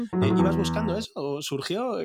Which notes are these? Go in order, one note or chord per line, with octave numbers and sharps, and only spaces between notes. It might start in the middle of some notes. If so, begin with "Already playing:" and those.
F#3
A2
F#3
E2